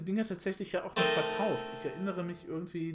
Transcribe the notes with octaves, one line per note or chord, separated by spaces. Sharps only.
A3 C4 D#4 A4 A#4